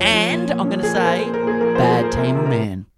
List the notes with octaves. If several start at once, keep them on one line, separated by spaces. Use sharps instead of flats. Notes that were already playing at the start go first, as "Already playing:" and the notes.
Already playing: F3 C#5
F3
A#2
A#2
F3
A#2 G#4
A#4
A#2 C5
A#2
A#4
A#2 G#4
F3 A#4
F3 C5
G#4
F3 A#4
C3 A#4
C3
A#4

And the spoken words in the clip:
And I'm going to say bad team man.